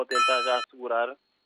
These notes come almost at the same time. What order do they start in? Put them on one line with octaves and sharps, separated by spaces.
A6 E6 D#7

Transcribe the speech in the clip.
a tentar já assegurar